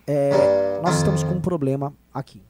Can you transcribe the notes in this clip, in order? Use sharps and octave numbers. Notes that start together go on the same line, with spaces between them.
G2 G3 A#3
F2 D#3 C4 F4